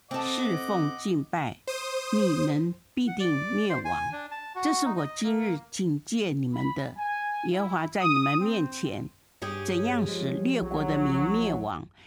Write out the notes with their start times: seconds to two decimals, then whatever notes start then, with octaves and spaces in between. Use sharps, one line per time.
0.11 C4 A4 D#5 F#5 D6
1.67 C5 D#6
3.08 F#5
3.20 D5
3.70 C5
3.85 G#5
4.13 D4
4.31 A5
4.55 F#4
4.85 D#4
4.97 D#5
5.24 A#3
6.55 B5
6.97 G#5
7.52 E4
8.00 D#6
8.40 C4
9.42 G2 C#4 G4 G#4
10.08 F3 G#3
10.62 B1 F#3